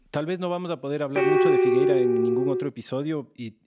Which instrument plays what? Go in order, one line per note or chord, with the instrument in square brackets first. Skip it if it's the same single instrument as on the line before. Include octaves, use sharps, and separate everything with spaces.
[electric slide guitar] F#4 G4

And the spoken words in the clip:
Tal vez no vamos a poder hablar mucho de Figueira en ningún otro episodio y,